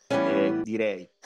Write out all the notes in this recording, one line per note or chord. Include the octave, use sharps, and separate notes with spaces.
A2 E3 G3 B3 C#4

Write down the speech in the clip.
Eh, direi,